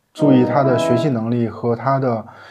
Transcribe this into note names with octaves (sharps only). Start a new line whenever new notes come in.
A#2 G3 B3 D#4
E2 C#3 G#3 B3 E4